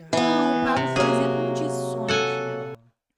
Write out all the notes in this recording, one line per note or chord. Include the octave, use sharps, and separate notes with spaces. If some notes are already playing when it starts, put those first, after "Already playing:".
E3 B3
C3
F#3 A#3 G#4
A4 F#5 G#5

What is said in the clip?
ah, Não, o Pablo, por passar- exemplo, não tinha esse sonho. Não tinha, não.